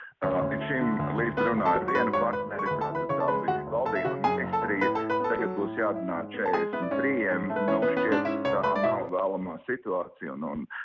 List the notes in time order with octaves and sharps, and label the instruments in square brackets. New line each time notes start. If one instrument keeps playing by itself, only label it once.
[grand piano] D2 C#4 C#5
D2
A3
D3
D2
D2
G#1 B3 B4
G#1
A4 A5
F#3
C#6
G#2 B4 B5
G#1 C#5 C#6
G#1 B4 B5
G#3
C#6
B4 B5
D2
A4 A5
E3 B4 B5
C#3 C#5 C#6
A5
G#3 B4 B5
D2 F#4 F#5
F#1
F#1 A4 A5
E5
C#3 F#4 F#5
F#2 G#4 G#5
F#1
A4 A5
F#1
A2 B4 B5
A4 A5
A2
B4 B5
B3 A4 A5
F#3
A2
A2
E4
G#2
B3
A5
G#3 G#4 G#5
B3 E4 B4
D5
G#2 C#4 C#5
C#4
G#2
A3
B4
E3 C#4 C#5
B3 B4
C#4
B3 B4
G#2 D4 D5
C#4 E4 E5
C#2 C#5 C#6
A3 B4 B5
D5
B2 E4 E5